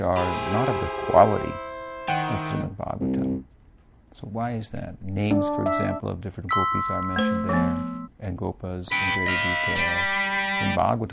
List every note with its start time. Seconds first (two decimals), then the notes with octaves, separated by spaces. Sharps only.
0.17 E4 G4 G#4 C5 B5
2.08 D#3 F#5 G5
3.00 C2
5.31 D4
5.66 E5
6.49 C6 E6 B6
7.16 A3 C5
7.49 F3 B3
8.92 B4 G5 B5
9.26 D#5 F5
9.75 G3